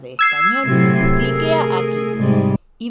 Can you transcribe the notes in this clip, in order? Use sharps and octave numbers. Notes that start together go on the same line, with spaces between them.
E6 G#6 C7
A2 C3 F#3
A3 G#4 A#4
G#2 C3 G3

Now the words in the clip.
de español, cliquea aquí y